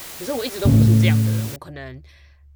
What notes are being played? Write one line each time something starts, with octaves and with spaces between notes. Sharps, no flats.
A2 C#3 A3